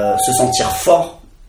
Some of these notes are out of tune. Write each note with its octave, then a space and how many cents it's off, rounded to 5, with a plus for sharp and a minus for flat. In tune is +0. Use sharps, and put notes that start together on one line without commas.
F#5 +45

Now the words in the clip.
se sentir fort,